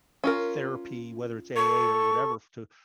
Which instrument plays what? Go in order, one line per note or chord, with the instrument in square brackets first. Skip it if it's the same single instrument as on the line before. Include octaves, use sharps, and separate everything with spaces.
[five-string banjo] C#4 F4 A#4
[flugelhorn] A4 [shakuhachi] C#6